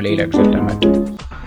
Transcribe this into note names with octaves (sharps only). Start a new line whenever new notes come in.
E3
G#3 B3 D4
G#2
F3 G#3 C#4